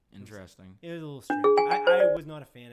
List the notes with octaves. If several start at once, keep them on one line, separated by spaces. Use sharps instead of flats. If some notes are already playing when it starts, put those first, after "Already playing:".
D4
G#4
G#5
G#5
C5
D5